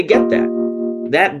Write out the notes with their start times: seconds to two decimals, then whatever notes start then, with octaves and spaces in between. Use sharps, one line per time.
0.12 A#3 F4 G4 D#5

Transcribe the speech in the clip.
to get that. That